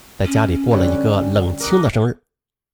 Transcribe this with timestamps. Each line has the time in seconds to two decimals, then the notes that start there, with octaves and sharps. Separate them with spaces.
0.24 C#4
0.73 D3 G3 C#5
1.60 A#4 D#5 F#5 D6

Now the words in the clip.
在家里过了一个冷清的生日，